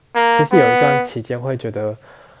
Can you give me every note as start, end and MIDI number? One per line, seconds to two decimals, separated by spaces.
0.15 0.41 58
0.52 1.05 59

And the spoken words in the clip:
其实有一段期间会觉得，